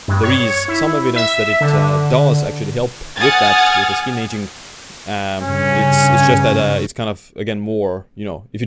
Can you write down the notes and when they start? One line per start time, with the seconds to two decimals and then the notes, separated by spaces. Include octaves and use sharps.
0.08 G2
0.23 C#5
0.68 E4
1.16 E5
1.61 D3
3.17 F#5 G#5 D#6 F6 G#6 A6
5.42 G2 C#3 C#4